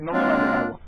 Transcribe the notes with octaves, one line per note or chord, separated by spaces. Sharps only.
F#3 G#3 A#3 C4 D4 F4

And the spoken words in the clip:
No me manden agua.